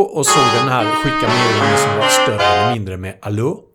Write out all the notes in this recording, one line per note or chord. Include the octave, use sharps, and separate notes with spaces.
A2 G3 F#4 G#4
D#4
A2 D#3 F#3 G3 A3
A#2 C#3 G#3
C4 D4
F4 G#4 C5 D#5 F5 F#5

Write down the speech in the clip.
och såg den här skicka meddelande som var större eller mindre med Allo.